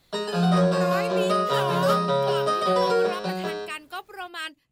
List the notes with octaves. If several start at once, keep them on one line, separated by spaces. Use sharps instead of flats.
G#3 A#5
G#5
F3
F#5
F#2 C#5 D#5
F3 C#5
F3
F#2
G#3 D#5
C#3
F2
C#5
G#3 D#5
C#3
G#3
G#2 D#5
F#3 D#5
B4
F#3 A#4
G#2
F#3
G#2